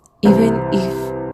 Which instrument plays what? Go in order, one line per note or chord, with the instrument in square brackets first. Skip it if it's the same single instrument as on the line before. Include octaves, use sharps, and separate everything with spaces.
[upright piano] C2 C3 E3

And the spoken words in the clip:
even if